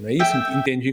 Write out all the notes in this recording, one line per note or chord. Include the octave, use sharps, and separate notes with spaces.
E5 G5